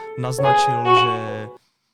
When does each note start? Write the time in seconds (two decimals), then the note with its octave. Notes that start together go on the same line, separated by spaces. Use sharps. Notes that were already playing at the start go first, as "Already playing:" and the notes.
Already playing: A4
0.38 C#5
0.44 G#4 B4
0.85 F#4
1.28 B4